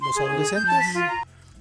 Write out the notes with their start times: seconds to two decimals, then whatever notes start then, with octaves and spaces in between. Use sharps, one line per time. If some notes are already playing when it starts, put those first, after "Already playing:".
0.01 C6
0.15 G#4
0.28 G#4
0.55 G6
0.67 A5
0.80 B6
0.94 F4
1.09 A#5